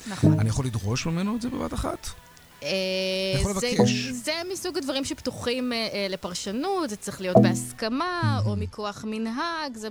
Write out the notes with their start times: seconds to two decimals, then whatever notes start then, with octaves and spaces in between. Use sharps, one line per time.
0.23 G#2 D#3 A3 D#4
3.79 B2 G#3 B3
7.35 B2 G#3 B3 E4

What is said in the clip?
נכון. אני יכול לדרוש ממנו את זה בבת אחת? אה, יכול זה- לבקש. זה מסוג הדברים שפתוחים אה, אה, לפרשנות, זה צריך להיות בהסכמה, או מכוח מנהג, זה